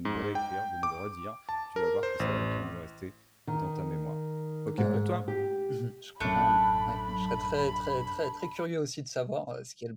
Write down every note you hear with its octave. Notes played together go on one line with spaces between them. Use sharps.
G#2
G5
D6
A5
A#4
C5
A1
D#3
G#2
G4
A1 F#2 A3 D4 B5 F#6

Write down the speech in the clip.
nous le réécrire, de nous le redire, tu vas voir que ça va bien mieux rester dans ta mémoire. Ok ah pour toi je serais, très, très, très, très curieux aussi de savoir euh, ce qui a le